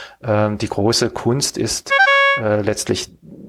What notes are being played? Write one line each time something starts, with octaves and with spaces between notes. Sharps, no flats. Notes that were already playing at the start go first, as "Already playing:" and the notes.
C#5
G5
C#5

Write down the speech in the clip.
Ähm, die große Kunst ist äh, letztlich